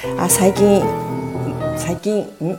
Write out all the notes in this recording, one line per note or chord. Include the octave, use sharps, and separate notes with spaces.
C3 B4
E1 A#4
E1 G#4
E2 A4
C3
E1
D#3 D#5